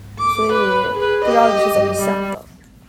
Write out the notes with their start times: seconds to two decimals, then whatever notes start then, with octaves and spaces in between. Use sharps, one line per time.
0.19 D6
0.52 B4
0.95 G#4 B4
1.24 G4 D#5
1.99 G3